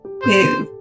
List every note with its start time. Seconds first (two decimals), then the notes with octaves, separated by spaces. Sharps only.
0.22 C5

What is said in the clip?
eh,